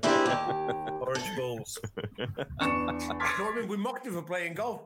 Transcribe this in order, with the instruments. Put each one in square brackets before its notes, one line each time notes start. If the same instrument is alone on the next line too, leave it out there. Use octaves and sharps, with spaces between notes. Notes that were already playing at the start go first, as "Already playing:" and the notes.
[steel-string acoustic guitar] A#3 D4 E4 G4 G#4 C5
D#2 G4
A4
[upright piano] E2 D4 C#6 C#7 E7
C6 D6 F6 G#6 A6 B6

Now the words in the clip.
Orange balls. no, I mean, we mocked him for playing golf.